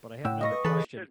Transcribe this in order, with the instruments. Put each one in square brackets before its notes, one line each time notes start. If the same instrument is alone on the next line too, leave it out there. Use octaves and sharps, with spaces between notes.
[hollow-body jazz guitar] A2 [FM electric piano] F#5 G5 E6
[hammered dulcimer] D#5 C#6 [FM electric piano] F5 B5 A#6
[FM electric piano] B4
[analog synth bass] E3 [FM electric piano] G#4 [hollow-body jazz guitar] A4 B4